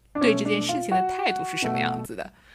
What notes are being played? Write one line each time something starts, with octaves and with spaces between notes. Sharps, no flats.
D4
B2 A3 C#4
D4
F4
F#4
B2 A3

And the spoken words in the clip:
对这件事情的态度是什么样子的。